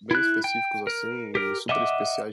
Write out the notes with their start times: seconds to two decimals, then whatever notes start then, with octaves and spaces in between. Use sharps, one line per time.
0.11 E4 F#6
0.44 G5
0.87 A#4
1.35 G4 A#4
1.69 D#5 E5 F#5 D6